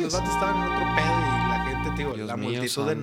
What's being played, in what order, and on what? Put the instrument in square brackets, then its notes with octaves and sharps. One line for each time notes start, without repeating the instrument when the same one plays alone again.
[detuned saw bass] A#1 [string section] G5 A#5 D6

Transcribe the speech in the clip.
Los vatos estaban en otro pedo y la gente, tío, Dios la mío multitud en